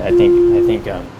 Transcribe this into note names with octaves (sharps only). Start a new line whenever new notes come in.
F4